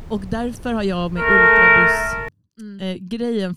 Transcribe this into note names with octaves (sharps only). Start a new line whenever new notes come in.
A3 A#4